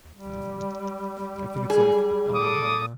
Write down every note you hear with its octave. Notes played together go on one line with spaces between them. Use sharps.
G3
G#4
A4 D6 D#6